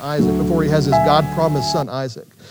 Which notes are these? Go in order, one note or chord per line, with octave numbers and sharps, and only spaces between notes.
D2 D3 F#3 A3
E5 G#5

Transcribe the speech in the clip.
Isaac, before he has his God promised son Isaac.